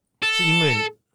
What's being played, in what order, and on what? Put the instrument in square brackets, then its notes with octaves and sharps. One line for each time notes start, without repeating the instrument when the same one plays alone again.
[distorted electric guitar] A4